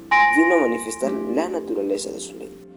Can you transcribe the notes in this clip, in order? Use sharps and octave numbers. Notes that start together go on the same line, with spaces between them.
G#5 C6 A#6 D7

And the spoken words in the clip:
vino a manifestar la naturaleza de su ley